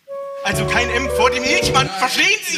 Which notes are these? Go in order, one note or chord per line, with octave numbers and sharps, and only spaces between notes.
C#5
D#2 D3 F#4 A4 E5
D2 C6 G#6
B4 D5
A#3 A#4
F#1 C#2 B2 D3 A3 F#4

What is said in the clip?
Also kein M vor dem Ilchmann, Nein, verstehen Sie?